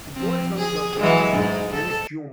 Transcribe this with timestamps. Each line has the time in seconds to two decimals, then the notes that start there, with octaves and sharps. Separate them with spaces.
0.14 F3 C4
0.56 G#4
1.00 E3 F#3 G#3
1.32 G#2 G#4
1.73 A4